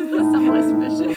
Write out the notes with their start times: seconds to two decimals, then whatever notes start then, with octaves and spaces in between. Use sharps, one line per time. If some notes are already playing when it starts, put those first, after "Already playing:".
Already playing: D#4
0.18 A2
0.46 E3 A3 E4
0.72 A2 D#4
0.99 E3